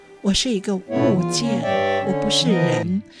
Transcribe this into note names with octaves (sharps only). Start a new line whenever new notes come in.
F2 A2 A3 B3 E4 C#5
E2 F4
A#3 C#4
G2 G3 C#5 D5 E5 G5
D3 C#4
E3 F3 B3 A#4 D#5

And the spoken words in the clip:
我是一个物件，哦、我不是人，嗯、